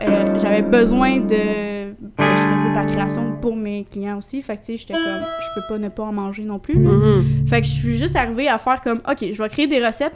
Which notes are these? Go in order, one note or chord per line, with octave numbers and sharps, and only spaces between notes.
F3 G3 A3 C#4 D#4 E4
D3 G3 A3 G#4
E4
E5
D1 C#3 A3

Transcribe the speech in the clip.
euh, J'avais besoin de. Ben, je faisais de la création pour mes clients aussi. Fait que, tu sais, j'étais comme, je peux pas ne pas en manger non plus. là. Mhm. Fait que je suis juste arrivée à faire comme, OK, je vais créer des recettes,